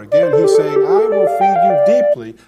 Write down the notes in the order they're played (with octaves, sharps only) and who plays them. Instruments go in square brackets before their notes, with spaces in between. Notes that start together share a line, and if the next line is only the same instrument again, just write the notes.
[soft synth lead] D5
C5
A4
G4
A4
A4
G4
G4
A4
D5
F5
G5
F5
D5